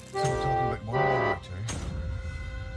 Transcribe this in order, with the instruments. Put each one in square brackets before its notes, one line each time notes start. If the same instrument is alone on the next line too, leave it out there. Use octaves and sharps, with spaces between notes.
[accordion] F2 G4
D2 C#3 F#3 G#3 G4 B5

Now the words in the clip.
So we're talking about one body or two?